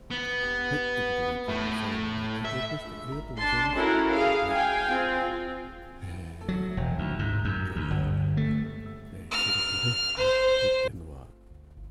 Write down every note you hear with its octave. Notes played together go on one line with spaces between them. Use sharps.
B3
A2
E5
D4 A5 C6
C#4 E4 F#4 A4 A#4
G#4 F5
F5 G5 G#5
C4 F4
F#3
E1
D2
G#2
F#2
D2
G1
A3
F6
C5